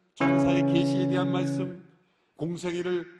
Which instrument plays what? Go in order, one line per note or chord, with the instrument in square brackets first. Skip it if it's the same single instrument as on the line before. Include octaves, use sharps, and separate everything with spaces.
[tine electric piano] C#3 E3 C#4